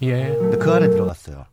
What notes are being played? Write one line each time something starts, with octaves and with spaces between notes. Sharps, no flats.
A#2
F#3 A3
A#2
F#3 A3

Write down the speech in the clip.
예. 근데 그 안에 들어갔어요.